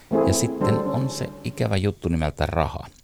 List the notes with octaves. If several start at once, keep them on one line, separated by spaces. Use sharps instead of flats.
E3 A3 C4 E4 G#4
D3 F#3 G3 D4 A4 C5
C#4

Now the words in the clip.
Ja sitten on se ikävä juttu nimeltä raha.